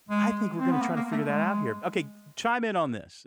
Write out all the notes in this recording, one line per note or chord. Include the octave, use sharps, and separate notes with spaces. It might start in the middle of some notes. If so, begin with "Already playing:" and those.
G#3
C4
B3
A#3
A#3
A3
G#3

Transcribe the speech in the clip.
I think we're going to try to figure that out here. Okay, chime in on this.